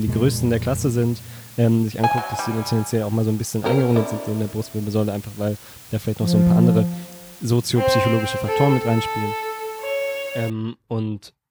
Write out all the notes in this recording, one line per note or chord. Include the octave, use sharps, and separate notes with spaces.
F1 A#2 G#3
G#5
F#3
G3
F#3 C4 A#4
D3 E4
F3
C4 C5
A4
A4
C#5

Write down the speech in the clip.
die größten der Klasse sind, ähm, sich anguckt, dass die dann tendenziell auch mal so ein bisschen eingerundet sind so in der Brustwirbelsäule, einfach weil da vielleicht noch so ein paar andere soziopsychologische Faktoren mit reinspielen. Ähm, und